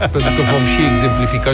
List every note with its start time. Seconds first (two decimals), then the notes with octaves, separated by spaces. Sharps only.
0.20 B3 F4 D#5 F#5